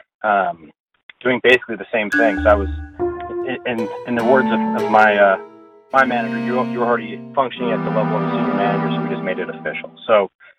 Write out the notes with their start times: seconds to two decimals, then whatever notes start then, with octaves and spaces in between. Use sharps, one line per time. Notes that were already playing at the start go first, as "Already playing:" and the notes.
2.12 D4 F#6 G#6
2.37 D#2
3.00 F4
3.78 B4
4.19 D3 F#3 A3
4.78 E4 G#4 A#4
5.95 C3 A#3
7.58 E3 G3 A#3 B3 G4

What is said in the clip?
um, doing basically the same thing. So I was, in in the words of, of my uh, my manager, you you're already functioning at the level of a senior manager, so we just made it official. So